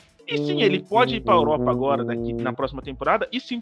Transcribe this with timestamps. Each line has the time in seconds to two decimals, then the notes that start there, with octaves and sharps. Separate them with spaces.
0.32 D3
0.94 C3
1.25 A#2
1.56 B2
1.87 A#2